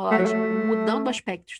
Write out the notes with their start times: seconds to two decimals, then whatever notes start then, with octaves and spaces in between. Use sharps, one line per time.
0.11 A3
0.18 F#3
0.26 A3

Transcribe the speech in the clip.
Aladdin, mudando aspectos